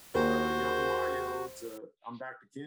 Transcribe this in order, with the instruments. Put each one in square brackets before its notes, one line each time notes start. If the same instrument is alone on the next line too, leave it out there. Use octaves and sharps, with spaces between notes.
[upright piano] D#2 [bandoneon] F#4 [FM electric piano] G#4 A#4 [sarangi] C5